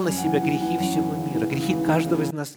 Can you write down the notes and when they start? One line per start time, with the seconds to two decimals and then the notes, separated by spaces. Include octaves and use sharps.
0.06 F#2 G#5
0.17 F#5
0.24 E3 G#5
0.43 E3
0.53 G#5
0.60 E3 F#5
0.78 F#2
0.97 E3
1.14 C#3
1.33 E3
1.51 C#2
1.70 E3
1.87 E3
2.06 C#3